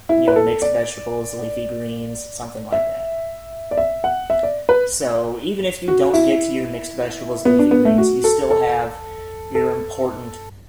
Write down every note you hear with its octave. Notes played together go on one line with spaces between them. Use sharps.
E4
B4
A4
D5
E5
D5
E5
F#5
E5
D5
B4
F#4
E4
B3
D4
B3
A3
F#4
A4
A4
A4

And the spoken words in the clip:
you know, mixed vegetables, leafy greens, something like that. So even if you don't get to your mixed vegetables, leafy greens, you still have your important,